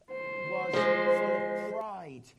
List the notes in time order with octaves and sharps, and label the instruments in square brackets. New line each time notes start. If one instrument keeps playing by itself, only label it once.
[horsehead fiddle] C5
[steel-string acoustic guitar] F3 G#3